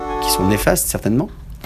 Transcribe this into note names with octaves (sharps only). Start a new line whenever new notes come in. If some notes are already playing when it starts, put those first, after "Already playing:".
Already playing: D4 F#4 A4
G#5
A5
A5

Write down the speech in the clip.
qui sont néfastes certainement.